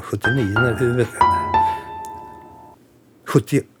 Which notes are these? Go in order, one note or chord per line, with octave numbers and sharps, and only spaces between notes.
G6
F6
B5
A5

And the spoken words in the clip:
79? När, 70,